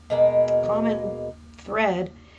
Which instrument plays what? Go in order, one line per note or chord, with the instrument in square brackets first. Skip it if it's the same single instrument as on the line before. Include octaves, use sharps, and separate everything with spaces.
[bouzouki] B2 G#3 A#3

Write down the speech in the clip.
common thread